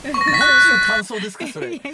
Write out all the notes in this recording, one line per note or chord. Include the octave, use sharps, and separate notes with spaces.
C#6
A#6
A6
B6
F#6